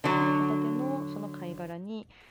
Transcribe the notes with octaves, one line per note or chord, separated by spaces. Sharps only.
D3 F#3